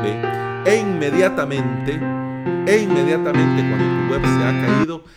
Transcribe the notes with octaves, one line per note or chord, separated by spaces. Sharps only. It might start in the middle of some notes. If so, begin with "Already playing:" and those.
Already playing: A#2
G4
G4
C4
C3
C4
F3
F3
C3
F3
C3
G#3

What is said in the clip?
B e inmediatamente, e inmediatamente cuando tu web se ha caído,